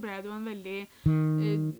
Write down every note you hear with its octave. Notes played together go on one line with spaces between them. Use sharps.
D#3